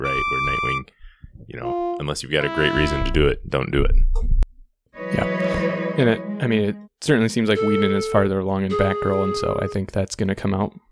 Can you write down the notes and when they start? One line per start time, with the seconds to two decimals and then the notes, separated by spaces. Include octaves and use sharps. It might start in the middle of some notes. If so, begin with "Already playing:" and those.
0.04 D6
1.63 F4
2.41 E4
4.94 E3 F#3 G#3 B4 C#5 D#5
6.18 G#3
7.55 A4
8.70 G#4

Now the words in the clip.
right. Where Nightwing, you know, unless you've got a great reason to do it, don't do it. Yeah, and it. I mean, it certainly seems like Whedon is farther along in Batgirl, and so I think that's going to come out